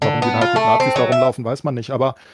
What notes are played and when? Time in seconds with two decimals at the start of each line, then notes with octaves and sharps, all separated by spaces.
0.02 D3
0.22 B3
0.41 F4
0.56 A3
0.80 C4
0.96 F#3
1.12 E5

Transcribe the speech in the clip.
Warum die dann halt mit Nazis da rumlaufen, weiß man nicht, aber